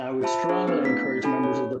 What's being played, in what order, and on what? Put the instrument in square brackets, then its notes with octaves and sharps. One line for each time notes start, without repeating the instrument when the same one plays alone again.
[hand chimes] F4 C5 E5 A5 B5 E6
D4 G#4 C5
B3 C4 D4 B4
A3 E4 B6
C#4 D#4 A4 G#5 B5
C#5